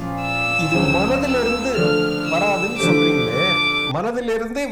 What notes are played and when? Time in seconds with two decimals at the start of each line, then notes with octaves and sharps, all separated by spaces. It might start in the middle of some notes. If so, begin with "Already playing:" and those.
Already playing: A#2 F3 C#4 F4
0.21 E6
0.73 C#2 C#3 F3 C#4
1.25 E6
1.76 D3 F3 A3 D4 F6
2.28 E6
2.79 D3 F3 A3 D4 G4 D6
3.31 D6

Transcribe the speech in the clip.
இது மனதிலிருந்து வராதுன்னு சொல்றீங்களே மனதிலிருந்தே